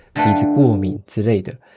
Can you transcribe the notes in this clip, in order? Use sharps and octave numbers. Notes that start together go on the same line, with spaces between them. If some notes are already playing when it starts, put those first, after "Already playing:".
D3 A3 F4 A4 B4 G5